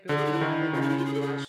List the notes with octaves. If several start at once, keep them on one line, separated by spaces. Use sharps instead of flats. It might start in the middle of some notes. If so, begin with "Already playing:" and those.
D3 A4
G#4
D#4
E4
D#3
C#3 F4
D#4
E4
F4
G#4
A4
G#4